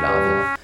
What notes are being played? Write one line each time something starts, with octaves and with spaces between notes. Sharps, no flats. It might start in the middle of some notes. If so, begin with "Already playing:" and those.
Already playing: C#4
G2 G3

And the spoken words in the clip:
la Ravera,